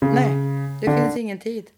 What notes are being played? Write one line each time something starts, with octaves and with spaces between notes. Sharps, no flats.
C#3
D3